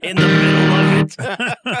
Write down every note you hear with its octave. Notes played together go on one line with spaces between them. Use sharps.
D#3 G3